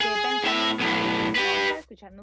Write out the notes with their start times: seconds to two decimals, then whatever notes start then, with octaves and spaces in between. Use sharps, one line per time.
0.01 G#4
0.44 A2 E5
0.79 B1 A2
1.35 G4 B4